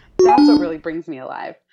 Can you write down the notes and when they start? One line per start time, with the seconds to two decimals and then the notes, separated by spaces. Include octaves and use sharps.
0.19 F#4
0.29 G#5
0.38 D4